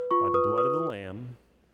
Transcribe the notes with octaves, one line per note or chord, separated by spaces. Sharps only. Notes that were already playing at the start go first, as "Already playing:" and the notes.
Already playing: B4
F4 C#6
B4 D#6
B4 D#6